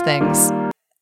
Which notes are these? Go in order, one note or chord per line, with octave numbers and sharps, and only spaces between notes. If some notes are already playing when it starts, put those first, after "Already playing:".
Already playing: F4
D#3 G3 A#3